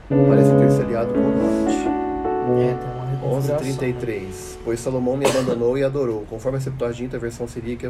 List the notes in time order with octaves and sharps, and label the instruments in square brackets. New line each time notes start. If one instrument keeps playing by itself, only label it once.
[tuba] C#3 [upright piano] B3 D4
[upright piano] G#3
G#3 B3
B3
A3 C#4
C#4 E4
D4 F#4
D4 F#4
F#4 A4
[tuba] B2